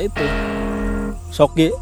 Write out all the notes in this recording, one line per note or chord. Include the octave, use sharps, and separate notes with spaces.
G#3 C#4 A#4 D#5 E5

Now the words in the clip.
itu. Soki